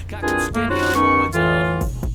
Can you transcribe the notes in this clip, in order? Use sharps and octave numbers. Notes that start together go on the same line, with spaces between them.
A#2 E3 C4 D4 F4 G#4
A3 A#3
C4 C#4 D#4 F4 F#4
D#3 B3 C#4 D#4 C#6
A2 E3 F4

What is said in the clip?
가끔씩 괜히 허무해져.